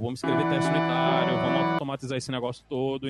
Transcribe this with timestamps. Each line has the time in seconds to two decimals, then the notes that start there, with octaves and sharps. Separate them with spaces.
0.24 E3 E4 B4 D5 F#5
0.65 E3
1.06 F#3
1.47 E3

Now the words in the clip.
vamos escrever teste unitário, vamos automatizar esse negócio todo.